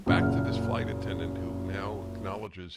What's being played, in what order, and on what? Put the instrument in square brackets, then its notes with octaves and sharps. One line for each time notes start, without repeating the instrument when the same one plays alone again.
[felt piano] F#1 A#2 C#3 F#5 F6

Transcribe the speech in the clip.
back to this flight attendant who now acknowledges